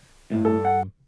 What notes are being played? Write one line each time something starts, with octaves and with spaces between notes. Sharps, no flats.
A2
A4
F#5